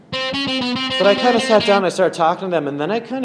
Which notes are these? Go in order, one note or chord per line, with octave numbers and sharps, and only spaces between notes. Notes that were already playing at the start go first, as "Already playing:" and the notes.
C4
C#4
C4
B3
C4
C4
C4
C4
C4
A#3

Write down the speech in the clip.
But I kind of sat down, I started talking to them, and then I kind